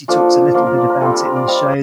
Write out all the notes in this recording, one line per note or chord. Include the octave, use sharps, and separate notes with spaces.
F3 A#3 D4 F4 A4
F3 A#3 D4 F4 A#4
A#4
D5
A#4
G3 C4 F4 A4
A#4
A#4
D5
G3 C4 F4 D#5